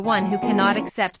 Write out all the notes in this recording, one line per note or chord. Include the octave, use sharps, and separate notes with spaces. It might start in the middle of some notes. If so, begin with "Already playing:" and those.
D#3 G#5
F3 F#3 G#3 A3 F#4
F#5
D#3 B3 F4 G#4 A#4 B4
A#3 E4 F4 C#5 D5
F3 C#4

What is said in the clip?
one who cannot accept